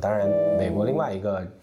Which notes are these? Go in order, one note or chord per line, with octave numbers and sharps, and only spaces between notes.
G#2 E3 G#3 D5